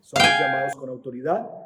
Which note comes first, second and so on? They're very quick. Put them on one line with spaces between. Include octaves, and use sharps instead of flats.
F5 G5 G#5